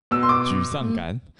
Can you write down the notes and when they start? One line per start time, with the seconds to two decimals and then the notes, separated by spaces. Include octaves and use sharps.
0.11 B2 E6
0.23 C6
0.29 D6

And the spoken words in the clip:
沮丧感，